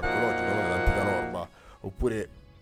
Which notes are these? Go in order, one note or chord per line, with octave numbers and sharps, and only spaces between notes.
A#2 F3 A#3 D#4 F#4 F#5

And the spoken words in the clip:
archeologico no? dell'antica Norba, oppure